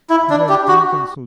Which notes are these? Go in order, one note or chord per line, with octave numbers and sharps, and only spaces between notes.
E4
D4
G4
F#4